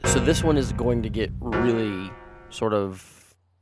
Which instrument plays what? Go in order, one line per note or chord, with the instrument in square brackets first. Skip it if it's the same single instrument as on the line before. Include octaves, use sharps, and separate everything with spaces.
[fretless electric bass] F#1 B1 [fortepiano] F#2 A#3 C4
[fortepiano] G#2 F3 F#3